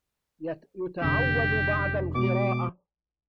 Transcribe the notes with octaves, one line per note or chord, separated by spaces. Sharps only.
F1 D3 G4
B2 G#3 D6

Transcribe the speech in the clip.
يتعوذ بعد القراءة